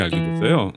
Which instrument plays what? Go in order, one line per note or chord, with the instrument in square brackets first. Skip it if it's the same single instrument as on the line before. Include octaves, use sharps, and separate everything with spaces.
[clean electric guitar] E3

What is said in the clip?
알게 됐어요.